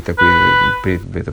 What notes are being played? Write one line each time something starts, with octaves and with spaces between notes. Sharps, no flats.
B4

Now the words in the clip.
такой, это,